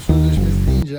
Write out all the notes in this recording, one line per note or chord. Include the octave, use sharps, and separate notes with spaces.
D#2
F#1
C2